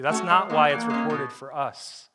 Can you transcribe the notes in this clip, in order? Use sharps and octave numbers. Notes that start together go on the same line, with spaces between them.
A3 C#4 F#4 A4
F3 G#3
G#3 A#3 B3
E3 A#3
G#3 C#4
B2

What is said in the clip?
That's not why it's recorded for us.